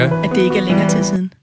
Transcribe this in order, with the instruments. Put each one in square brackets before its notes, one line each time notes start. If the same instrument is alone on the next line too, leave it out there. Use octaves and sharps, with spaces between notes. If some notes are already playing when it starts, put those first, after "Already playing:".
Already playing: [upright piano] E3 F#4
B4
B3
F#4
[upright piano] E3 [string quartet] G3
[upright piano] B4